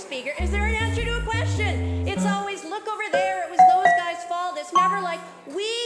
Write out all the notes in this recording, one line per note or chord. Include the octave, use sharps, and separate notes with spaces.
C#2
F#2
G#1
G2
F2
F#3
C#5
F#5
F5
C#6